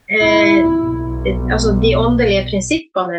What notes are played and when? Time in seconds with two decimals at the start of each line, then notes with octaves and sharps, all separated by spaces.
0.23 E4
0.83 B1